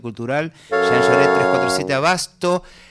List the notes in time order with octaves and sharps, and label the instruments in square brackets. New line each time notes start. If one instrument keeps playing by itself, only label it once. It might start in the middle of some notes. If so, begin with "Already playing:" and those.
[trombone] F#2 [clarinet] A4 [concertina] C#5 F5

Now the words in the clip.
Cultural, Jean Lloret 347 Abasto.